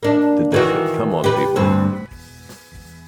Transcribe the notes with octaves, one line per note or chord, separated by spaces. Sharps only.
A#3 D4
D#3 E3 F#4
G4 B4
D2 G2 C4